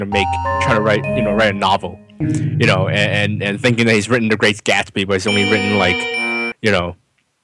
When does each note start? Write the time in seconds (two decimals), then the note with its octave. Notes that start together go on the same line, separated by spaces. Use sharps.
0.12 F2 G5 A#5
0.45 G2 C#3 C#5 C6 A6
1.04 G#1 G#2 G#3 D#5 D#7
2.20 G#2 B2 D3 D#3
5.28 B3 A#4 D7 F#7 G7
6.14 A#2 D7